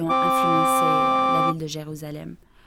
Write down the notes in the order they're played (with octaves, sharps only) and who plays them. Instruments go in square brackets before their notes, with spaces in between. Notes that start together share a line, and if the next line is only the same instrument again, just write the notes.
[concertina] C4 D6